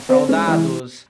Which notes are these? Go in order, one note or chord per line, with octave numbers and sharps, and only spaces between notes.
C4
G#3 C#4
E3 E4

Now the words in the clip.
fraudados.